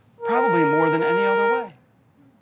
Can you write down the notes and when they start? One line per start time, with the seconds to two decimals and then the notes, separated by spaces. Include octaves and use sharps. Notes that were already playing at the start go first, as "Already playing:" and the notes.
0.21 A#4
0.97 A#4